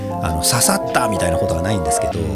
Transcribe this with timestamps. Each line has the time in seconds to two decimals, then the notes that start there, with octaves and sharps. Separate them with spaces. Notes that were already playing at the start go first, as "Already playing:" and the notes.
Already playing: C4
0.10 F3 A5
0.28 C4
0.46 A3
0.63 E4 G#5
0.81 A#3
0.90 F#5
0.98 E4
1.16 C#4 F5
1.34 C#4
1.52 C#4
1.68 A#3 F5
1.86 A#3
1.95 E5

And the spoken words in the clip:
あの刺さったみたいなことはないんですけど、